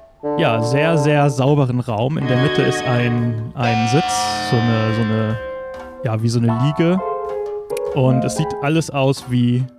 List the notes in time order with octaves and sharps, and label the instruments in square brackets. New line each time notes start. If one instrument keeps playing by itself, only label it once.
[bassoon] D3
[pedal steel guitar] D3 [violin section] F#4 D#5 G#6
[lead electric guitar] C5 F#5
[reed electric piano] E5 F#5 A5 B5 C#6 E6
G#4 A4 C5 F5 C6
G#4
G#4 A#4 B4 C#5
A3 C5 D#5 F5
G#4 G5 G#5 B5